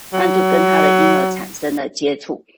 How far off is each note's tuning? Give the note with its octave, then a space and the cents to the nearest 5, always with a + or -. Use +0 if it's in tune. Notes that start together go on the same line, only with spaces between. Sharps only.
F#3 +25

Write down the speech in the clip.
那就跟她的婴儿产生了接触。